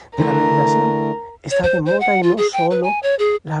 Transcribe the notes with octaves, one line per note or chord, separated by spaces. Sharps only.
D3 E3 A3 A#4
C#5
C5
C5
F#5
F4
G#4
G5
B4
G#5
C#5
G#4